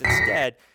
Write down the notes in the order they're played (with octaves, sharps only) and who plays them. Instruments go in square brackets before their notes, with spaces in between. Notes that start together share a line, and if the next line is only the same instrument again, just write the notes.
[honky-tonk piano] B6
C#7
A#6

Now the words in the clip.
Instead,